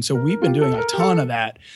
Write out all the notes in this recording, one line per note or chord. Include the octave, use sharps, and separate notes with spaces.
A#4
A#4
F4
G4
A4
A#4
G4
A4